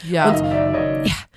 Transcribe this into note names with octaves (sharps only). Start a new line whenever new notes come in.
E5
F#1 F#2 D#3 D#5 F5
F5
D5 E5
D5
F#1 F#2 D#3 C#5 D#5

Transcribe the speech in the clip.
Ja. Und ja,